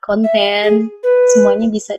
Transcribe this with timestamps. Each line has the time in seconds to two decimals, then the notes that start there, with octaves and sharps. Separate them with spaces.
0.24 E5
0.63 G#4
1.03 B4